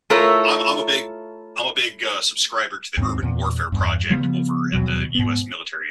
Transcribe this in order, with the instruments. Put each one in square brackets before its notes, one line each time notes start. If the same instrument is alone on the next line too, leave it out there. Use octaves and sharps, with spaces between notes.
[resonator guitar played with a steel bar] A3 E4 F4 A4 A#4 C#5
[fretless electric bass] D#2 G#2 G3 C4
E2 A#2
E2 G2
C#3 F3 G3 B3
D#2 B2 F#3
G#2 B3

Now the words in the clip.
i'm, I'm a big i'm a big uh, subscriber to the urban warfare project over at the u.s military